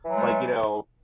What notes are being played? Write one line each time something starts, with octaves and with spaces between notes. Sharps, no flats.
E3 F#3 G#3 A3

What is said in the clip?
Like you know,